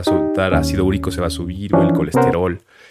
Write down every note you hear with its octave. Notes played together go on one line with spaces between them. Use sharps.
D#4 G4
D#2 C#4
E3 F3 C#4 D4
C3 B3 C#4 A#4 C5 F#5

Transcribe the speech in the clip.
a soltar ácido úrico, se va a subir, güey, el colesterol.